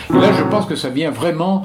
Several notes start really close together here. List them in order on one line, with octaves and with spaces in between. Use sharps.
E3 C3 F#3 A2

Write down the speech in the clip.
Et là, je pense que ça vient vraiment